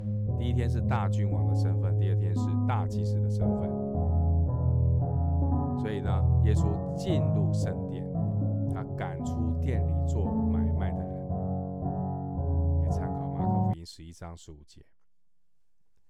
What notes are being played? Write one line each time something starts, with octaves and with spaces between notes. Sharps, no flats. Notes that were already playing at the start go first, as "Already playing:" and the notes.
Already playing: G#2
E2 B2
G#2
G#2 C#4
G#2
G#2 B3
G#2
F#2 C#3 G#3
E2 C#3
E2 B2
E2 C#3
C#4
F#2 C#3 B3
E2 B2
F#2 C#3 E3
G#2 D#3
F#2 C#3
G#2 E3
C#4
F#2 C#3
E2 C#3 B3
E2 C#3
E2 C#3 A3
F#2 C#3
F#2 C#3
F#2 C#3
E2 C#3
F#2 C#3
G#2 F#3